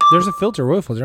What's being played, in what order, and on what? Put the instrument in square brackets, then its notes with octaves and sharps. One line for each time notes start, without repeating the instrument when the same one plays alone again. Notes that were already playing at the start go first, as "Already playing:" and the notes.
[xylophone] D6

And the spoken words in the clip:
There's a filter, oil filter.